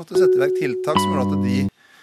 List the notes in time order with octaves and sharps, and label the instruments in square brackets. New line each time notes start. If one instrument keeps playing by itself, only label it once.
[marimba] F#4
[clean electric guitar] G2 B5